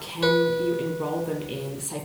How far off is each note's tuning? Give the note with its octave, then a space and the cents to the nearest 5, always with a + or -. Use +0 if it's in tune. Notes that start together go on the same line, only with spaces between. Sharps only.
B4 -20